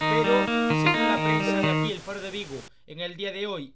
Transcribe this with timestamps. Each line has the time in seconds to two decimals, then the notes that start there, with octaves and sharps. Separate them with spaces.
0.01 D#3 D#4
0.24 G3
0.48 A#3
0.70 D#3
0.87 F4
0.94 A#3 D#4
1.17 D#3
1.40 G3
1.63 D#3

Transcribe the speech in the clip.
pero según la prensa de aquí, el Faro de Vigo, en el día de hoy